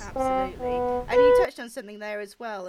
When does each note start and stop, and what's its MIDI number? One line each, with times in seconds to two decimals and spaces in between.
0.16 0.43 60
0.60 0.98 59
1.13 1.43 71